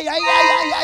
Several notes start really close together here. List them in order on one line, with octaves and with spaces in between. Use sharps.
D#6 A#5 C5 B5